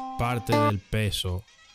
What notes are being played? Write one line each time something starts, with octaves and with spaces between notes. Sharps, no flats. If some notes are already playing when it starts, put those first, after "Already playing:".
Already playing: C4
D4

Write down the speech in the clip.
parte del peso